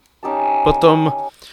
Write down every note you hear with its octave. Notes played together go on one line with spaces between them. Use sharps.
C#4 D#4 G4 A5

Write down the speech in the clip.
potom